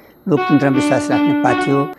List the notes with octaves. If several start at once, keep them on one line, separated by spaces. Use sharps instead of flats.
F#4
D4
D4
F#4